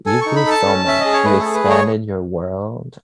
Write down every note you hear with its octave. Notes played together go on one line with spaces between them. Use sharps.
A4 G#5
D#4 C#6
B5
A4 A5
C#4
C#4 E5
D#5
G#4
C#5
A3 B4
G#4 A4
B4
A3
C#5